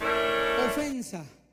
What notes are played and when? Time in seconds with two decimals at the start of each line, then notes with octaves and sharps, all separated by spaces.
0.01 A3 C#4 D4 E4 A#4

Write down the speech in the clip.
ofensa.